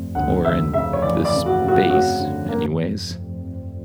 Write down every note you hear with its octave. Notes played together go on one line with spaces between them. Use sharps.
D2 F#5
D2 E5
C#3 E5
C#5
E3 D5
D5
C#3
F#4
C#3
F#4
C#4 F#4
D3
A#3